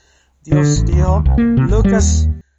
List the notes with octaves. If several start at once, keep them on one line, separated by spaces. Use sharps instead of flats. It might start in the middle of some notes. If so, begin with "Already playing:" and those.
D3
A1
D2
D#2
C2
A#3
C3
G#1
G3
D#2